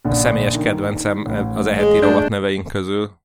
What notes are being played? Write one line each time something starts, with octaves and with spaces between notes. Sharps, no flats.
A#1 D3
D#3
A1
G#3
A3 D4 G6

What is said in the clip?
A személyes kedvencem az eheti rovat neveink közül.